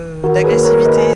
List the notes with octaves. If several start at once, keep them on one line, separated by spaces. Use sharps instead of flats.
D#3 F#4 A#4
C#5
G#4 B4
A#3
A#4 C#5
A#3
B4 D#5
G#5